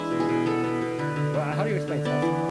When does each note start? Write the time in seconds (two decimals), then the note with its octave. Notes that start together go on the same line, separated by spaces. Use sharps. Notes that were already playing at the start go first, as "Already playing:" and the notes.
Already playing: E3 G#3 D4 E4
0.11 B2
0.20 G#4
0.29 B2
0.46 B3 A4
0.64 B3
0.82 B2
0.99 D3 B4
1.16 D3
1.34 A3
1.52 D3
1.69 D3
1.88 D3
2.05 B3 D5
2.22 E3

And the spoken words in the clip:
It's football. Well, how do you explain Tulsa though?